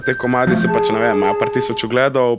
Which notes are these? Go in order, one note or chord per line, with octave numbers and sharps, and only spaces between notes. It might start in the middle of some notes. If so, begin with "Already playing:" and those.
G6
F3 A3
G#4 A5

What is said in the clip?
te komadi so pač, ne vem, imajo par tisoč ogledov,